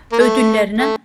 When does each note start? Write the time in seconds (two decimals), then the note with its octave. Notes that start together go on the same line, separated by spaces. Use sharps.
0.12 A#3
0.20 A3
0.78 A3